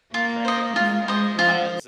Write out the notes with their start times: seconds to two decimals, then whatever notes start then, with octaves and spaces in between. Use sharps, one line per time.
0.14 A#3 F4
0.45 C5 D#5
0.76 G#3 F4
1.08 G#3 C5 D#5
1.39 F3 F4